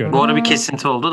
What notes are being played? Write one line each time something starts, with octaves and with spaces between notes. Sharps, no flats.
D#3
E3
A#3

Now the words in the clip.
Curry. Bu ara bir kesinti oldu